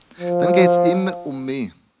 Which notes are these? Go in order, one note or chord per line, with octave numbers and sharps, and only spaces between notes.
F3